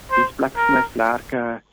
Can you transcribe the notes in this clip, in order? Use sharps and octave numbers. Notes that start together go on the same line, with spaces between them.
C5
A#4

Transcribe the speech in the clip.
hier's plek vir my vlerke